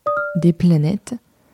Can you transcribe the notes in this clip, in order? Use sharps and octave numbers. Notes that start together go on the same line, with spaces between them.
D5 D#6
F6